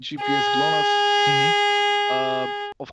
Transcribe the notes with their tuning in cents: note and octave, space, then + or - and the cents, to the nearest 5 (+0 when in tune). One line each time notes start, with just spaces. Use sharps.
G#4 -20